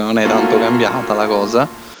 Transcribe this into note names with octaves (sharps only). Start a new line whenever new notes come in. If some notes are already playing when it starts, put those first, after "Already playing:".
A3 A#3 C#4 F4 F#4 A4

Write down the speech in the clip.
non è tanto cambiata la cosa.